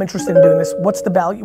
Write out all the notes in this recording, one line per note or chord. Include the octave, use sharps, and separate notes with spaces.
D4
B4
C#5
A#4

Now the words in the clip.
interested in doing this. What's the value?